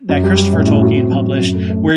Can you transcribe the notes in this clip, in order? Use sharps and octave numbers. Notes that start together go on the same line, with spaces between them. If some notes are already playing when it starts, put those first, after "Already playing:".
F#2
G3
G3
A2
A2
F#4
C4
F#3
F#3
F#2
A3
A3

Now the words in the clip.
that christopher tolkien published where